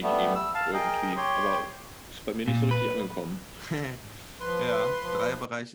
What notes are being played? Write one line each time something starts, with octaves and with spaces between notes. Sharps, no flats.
G3 A3 B3
E6
F5 A5
G#4 A#4 D#5 G5
G4 C#5 G5 C6
A#2
B4
F3 B4 C6
F3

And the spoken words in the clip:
ich ihm irgendwie, aber ist bei mir nicht so richtig angekommen. ja, Dreierbereich